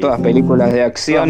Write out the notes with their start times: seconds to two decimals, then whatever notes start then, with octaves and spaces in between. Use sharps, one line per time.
0.17 F2 C3 D#3 F3
0.51 F#3
0.56 G3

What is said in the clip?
todas películas de acción.